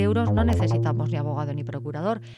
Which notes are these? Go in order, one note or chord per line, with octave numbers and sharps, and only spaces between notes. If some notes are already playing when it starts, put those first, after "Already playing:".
Already playing: G2
G#2
E2
F2
A2
A#2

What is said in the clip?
euros no necesitamos ni abogado ni procurador,